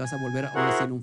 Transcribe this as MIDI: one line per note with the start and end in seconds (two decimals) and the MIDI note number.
0.04 0.54 80
0.55 0.82 64
0.55 0.82 66
0.55 0.82 68
0.55 0.82 70
0.55 0.82 72
0.55 0.82 78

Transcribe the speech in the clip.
vas a volver ahora sí un